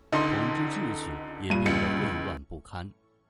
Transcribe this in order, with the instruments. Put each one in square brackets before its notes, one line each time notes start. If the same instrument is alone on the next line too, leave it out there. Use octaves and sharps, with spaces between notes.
[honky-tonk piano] C#2 D3 [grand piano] D#4 C6
[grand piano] G2 A#2 D#7
[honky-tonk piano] C#2 C#7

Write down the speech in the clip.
统治秩序也变得混乱不堪，